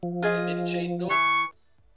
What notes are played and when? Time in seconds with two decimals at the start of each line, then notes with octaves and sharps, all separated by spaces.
0.03 F3
0.23 F4 G#4 D#5
1.10 E3 C#6